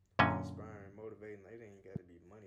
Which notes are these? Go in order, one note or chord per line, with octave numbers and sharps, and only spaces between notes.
F#2 A#2 D3 C#4 D#5